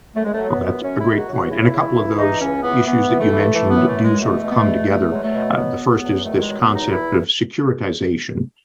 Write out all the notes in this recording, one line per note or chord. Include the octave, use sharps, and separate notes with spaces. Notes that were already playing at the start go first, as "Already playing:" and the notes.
F#2 A3
G#3
A3
F#3
B3
F#2
F#2 C#4
D#3 E4
F#4
F#2 F#4
C#3 E4
C#3
E3
E3 D#4
C#2 C#4
E3 B3
E3 B3
E3
A3
E3
E3 A3
B3
F#2
A3
E3 G#3
B2 A3
B2
B3
A3
E2
E2 A3
F#3 G#3
A3
B2
F#3 B3
F#3
E2
D#3 A3
G#3
F#3
B3
E2 D#4
E3 E4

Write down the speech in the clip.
Well, that's a great point. And a couple of those issues that you mentioned do sort of come together. Uh, the first is this concept of securitization.